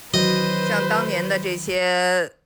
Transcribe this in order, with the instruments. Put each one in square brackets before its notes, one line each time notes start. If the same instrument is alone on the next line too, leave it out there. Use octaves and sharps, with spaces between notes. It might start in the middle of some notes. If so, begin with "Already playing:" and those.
[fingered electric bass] D#3 E3 [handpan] F#3 [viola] B4 C5 [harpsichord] D#5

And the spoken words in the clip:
像当年的这些。